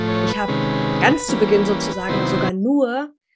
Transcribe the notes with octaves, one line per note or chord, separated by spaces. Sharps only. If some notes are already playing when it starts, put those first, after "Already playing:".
Already playing: A2 F3 A3
C#5
B4
C3 D#3 G#3 C#4
E3 G3 A#3 C#4
C3 D#3 F#3 B3 E4 C5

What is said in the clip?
Ich habe ganz zu Beginn sozusagen sogar nur